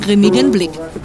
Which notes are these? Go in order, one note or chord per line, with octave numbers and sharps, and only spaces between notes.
F#3